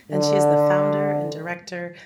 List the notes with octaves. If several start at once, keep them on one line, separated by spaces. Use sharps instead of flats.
D3